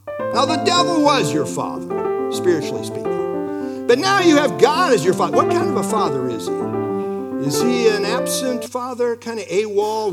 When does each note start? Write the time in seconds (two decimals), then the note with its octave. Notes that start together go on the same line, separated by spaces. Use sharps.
0.07 D5
0.19 A2 C5
0.33 A2
0.47 C4 F5
0.62 A3
0.76 D3 C5
0.91 D3
1.05 D3
1.20 A3
1.34 F3
1.48 C4
1.62 C4
1.76 F3
1.90 A3 G4
1.98 A4
2.05 A3 G4
2.18 C4
2.33 A2
2.47 D4
2.62 A3
2.76 A2
2.90 A3
3.05 F3 G4
3.18 F3
3.34 D4
3.47 D4
3.61 C4
3.75 C4
3.91 C3
4.04 C3
4.19 F3 F4
4.32 D3
4.46 A3
4.61 F3
4.75 C4
4.90 C4
5.05 G3
5.18 D3
5.33 A2 F4
5.41 G4
5.47 A2 F4
5.61 G3 G4
5.75 G3
5.89 A3 A4
5.97 G4
6.04 A3 A4
6.19 C4
6.32 F3
6.46 D4 G4
6.60 A2 A4
6.73 D4 G4
6.89 G3
7.03 G3
7.18 C4
7.31 C4
7.46 D3
7.54 A4
7.60 F3 G4
7.75 F3
7.88 C4
8.03 F3
8.11 C5
8.18 D4 D5
8.31 D4
8.46 A3